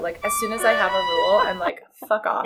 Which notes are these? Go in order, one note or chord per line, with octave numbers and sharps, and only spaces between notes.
D6
F#4 D5
B5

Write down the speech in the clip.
Like as soon as I have a rule, I'm like, fuck off.